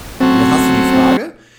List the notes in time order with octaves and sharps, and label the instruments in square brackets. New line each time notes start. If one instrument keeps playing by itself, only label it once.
[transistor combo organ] F#3 A3 C#4 F#4 C5 [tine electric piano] C4
[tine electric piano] C4